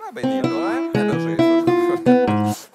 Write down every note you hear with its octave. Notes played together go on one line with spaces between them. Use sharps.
C4
E4
G#3
E3
E4
F4
B3
G#2